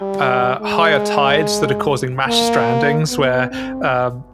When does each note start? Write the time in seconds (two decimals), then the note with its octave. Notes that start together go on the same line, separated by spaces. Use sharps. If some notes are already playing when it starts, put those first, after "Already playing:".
Already playing: G3
0.61 G#3
2.27 A#3
3.09 B3
3.51 C4